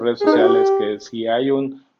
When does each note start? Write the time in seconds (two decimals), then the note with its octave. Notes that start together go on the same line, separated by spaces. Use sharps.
0.21 G#4
0.27 D#4
0.32 B4
0.38 F#4
0.44 G4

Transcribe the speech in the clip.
redes sociales, que si hay un